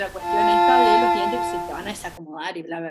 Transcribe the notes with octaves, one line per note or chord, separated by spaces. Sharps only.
F4 A5